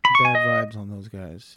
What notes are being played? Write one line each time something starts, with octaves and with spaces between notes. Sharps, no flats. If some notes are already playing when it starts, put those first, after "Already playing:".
B5
C#6
G#5
D#5